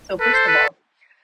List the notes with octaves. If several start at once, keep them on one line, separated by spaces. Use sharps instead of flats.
A4 B4
C5
B4